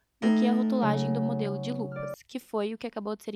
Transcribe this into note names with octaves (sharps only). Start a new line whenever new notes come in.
A2 A3 D#4
C#3 F#3
D5 F6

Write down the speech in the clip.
do que a rotulagem do modelo de lupas, que foi o que acabou de ser